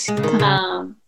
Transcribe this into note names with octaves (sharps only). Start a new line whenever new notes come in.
G#3
C#3
D#3
C#3